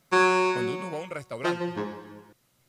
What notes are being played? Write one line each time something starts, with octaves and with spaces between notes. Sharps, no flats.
F#3
F3
F3
G#2